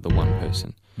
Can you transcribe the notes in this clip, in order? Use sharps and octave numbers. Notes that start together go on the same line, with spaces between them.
F#2